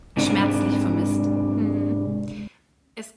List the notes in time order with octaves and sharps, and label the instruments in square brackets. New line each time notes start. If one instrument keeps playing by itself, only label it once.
[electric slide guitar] G#2 C3 D4